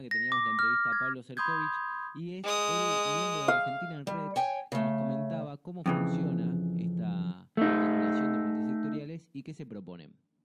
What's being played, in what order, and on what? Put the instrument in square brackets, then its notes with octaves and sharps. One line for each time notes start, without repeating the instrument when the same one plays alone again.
[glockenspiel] A#6
D6
F6
G#6
[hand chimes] B5 C6 D#6 G6 G#6
[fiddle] G#3 D#6
[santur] F5
[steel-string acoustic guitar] G3
C#5 G5 G#5
C#3 A3
[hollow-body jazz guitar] F2 C#3 E3
[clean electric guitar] A3 D#4